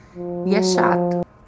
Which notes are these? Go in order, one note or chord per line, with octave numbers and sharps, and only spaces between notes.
F3
F#3
F3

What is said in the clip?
E é chato.